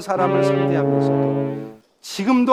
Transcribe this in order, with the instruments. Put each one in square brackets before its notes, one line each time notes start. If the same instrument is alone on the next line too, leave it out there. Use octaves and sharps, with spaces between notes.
[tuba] C#3 [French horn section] G3
[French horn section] A2